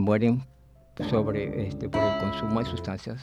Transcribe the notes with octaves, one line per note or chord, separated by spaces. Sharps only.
C#2 G2 D3
C#2 E4
F2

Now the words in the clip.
mueren sobre, este, por el consumo de sustancias